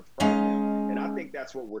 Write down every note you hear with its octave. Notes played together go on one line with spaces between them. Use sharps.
G#3 C#4 D#4 D#5 F5